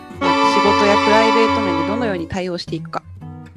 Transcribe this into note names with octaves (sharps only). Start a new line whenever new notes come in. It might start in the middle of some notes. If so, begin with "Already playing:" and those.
C#4 A4 B5 D6